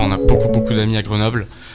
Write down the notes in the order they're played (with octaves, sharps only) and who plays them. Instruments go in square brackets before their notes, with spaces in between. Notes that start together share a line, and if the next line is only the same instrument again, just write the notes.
[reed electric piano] C#4
[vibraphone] G#4 B4
[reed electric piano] A2
[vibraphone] A4 C#5
[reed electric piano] A3 [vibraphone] C#5
[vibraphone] B4